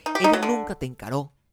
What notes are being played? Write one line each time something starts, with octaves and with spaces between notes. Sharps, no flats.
D#4
G4
D#4
F#3
D3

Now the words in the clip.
Ella nunca te encaró.